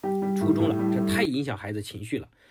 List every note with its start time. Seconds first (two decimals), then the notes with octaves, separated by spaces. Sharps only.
0.03 G3 G4
0.22 G3
0.41 A2
0.59 A2
0.79 G3
0.97 G3